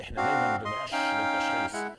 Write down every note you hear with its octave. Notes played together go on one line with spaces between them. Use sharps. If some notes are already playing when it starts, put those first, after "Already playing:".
C4 D4 F#4 F5
D#5 C6
C#4 D#4 F5 G5
G#3 E4 F#5